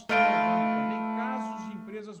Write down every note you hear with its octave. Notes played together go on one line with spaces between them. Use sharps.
A3 D#4 F4 B4 F6 D7